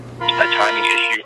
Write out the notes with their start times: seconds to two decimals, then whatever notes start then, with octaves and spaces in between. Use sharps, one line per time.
0.21 F4 A#4 B5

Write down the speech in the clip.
a timing issue.